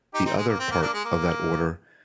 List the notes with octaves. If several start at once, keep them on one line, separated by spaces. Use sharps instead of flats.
D#4 G4
C4 D#4
G#3
A#3
C4
A#3
A#3 D4
G#3
A#3